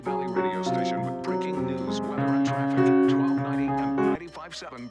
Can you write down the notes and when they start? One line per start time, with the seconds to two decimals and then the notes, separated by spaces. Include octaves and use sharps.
0.06 F#3 G#4
0.36 F#3 F#4
0.66 C3 F4
0.97 C3
1.27 F#3
1.57 C3
1.87 G#3
2.18 C#3
2.47 C#3
2.77 C#3 F#4
3.08 C#3
3.37 C#3
3.68 C#3 G#4
3.98 G#3 F#4